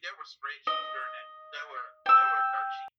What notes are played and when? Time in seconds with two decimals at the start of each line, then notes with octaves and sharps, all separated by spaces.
0.67 D#5
2.06 G5 E6